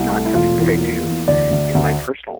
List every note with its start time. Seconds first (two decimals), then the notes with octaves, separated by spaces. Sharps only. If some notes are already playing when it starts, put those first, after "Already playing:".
Already playing: C2
0.11 A3
0.25 E4
0.34 E1 F4
0.58 E2
0.80 A#3
1.04 E2
1.28 D2 D5
1.51 D2
1.75 D2